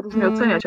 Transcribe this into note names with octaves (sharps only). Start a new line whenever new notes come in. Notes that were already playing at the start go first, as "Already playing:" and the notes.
A3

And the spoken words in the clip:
różnie oceniać,